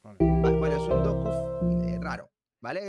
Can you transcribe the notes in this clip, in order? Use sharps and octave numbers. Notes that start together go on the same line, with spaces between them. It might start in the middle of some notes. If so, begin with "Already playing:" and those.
C2 C3 E3 E4 G4
G4 A#4
A#4 D5
C2 C3 E3 C5 E5
C5 E5
C2 A#2 F3